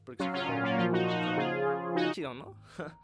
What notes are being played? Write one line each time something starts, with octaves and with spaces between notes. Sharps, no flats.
F#3 C#4 F4
C#4 F4
A#2
A#3 C#4
F3 C#4 F4
D#4 F#4
F3 D#4 F#4
D#4 F#4
C#3 F4 G#4
C#3
C#3 D#4 F#4